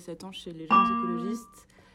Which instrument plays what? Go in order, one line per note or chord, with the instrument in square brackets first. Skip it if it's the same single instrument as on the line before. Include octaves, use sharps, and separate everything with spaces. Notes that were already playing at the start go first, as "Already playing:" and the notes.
[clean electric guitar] A#3 [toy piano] B5 D6